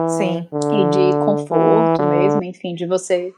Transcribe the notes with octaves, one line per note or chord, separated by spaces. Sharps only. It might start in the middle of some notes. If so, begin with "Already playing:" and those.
Already playing: E3
D3
E3
D3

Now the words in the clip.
Sim. E de conforto mesmo, enfim, de você.